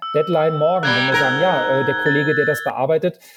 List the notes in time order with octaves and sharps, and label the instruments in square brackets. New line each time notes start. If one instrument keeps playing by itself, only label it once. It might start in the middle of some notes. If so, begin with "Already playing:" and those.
[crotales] E6
[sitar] G3 A#3 [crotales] F#6 G#6 G7
[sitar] G#2 A#4 [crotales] G#6
[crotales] A6